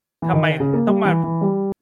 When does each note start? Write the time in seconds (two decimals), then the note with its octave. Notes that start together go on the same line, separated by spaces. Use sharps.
0.22 E3
0.33 D#3
0.60 C#3
0.74 A#3
0.87 G3
1.05 E3
1.23 E3
1.41 G3